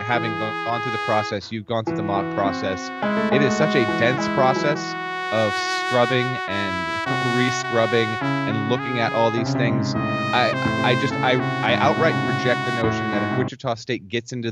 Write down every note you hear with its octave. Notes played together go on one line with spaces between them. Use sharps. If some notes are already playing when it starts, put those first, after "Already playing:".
Already playing: G#4
E3
G#4
E3 F#4
E3
C4
G#3 E4
A3
G#3 F#4
A3
G#3
E3
G#3 E4
F#3
E3
F#4
E4
C3 F#4
F#4
C#3 E4
F#4
G#4
C3
C#3
C3
G#2
A2 D#5
C3 C5
A2
C3
C#3 A4
C3 F#4
G#2 F#4
A2
C3
C#3
C3
A2 F#4
G#2
C3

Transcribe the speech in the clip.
Having gone through the process, you've gone through the mock process. It is such a dense process of scrubbing and re-scrubbing and looking at all these things. I I just I I outright reject the notion that if Wichita State gets into